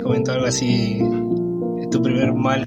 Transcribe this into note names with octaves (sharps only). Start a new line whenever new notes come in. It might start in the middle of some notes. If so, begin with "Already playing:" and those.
Already playing: C2 G3 A#3 A#4
C3 A4
C2
G3
A#1 F4
F3
A#3
A#2 E4
A#1